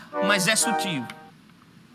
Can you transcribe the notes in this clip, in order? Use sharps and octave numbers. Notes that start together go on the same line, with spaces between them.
D4 F#4 B4 D5
D#4 F#4 A#4 D#5 G5